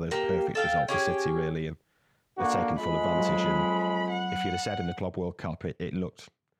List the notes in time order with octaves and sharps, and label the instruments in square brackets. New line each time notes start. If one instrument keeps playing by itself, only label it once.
[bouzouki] A#3 G4
A4 F5 G5
C#4 G4 G#4
[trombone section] D3 A#3 F#4
[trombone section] F2 G#3 [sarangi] B5
[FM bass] F#3
[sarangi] F#5